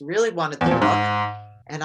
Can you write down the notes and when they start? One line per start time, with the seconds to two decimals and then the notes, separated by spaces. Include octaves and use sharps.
0.61 E2
0.66 F3
0.71 A#2
0.76 C3
0.82 G#2